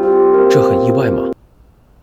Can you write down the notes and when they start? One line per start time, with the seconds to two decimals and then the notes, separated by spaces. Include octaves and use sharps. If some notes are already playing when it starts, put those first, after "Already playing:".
Already playing: G3 C4 F4
0.33 A#3 F4 C5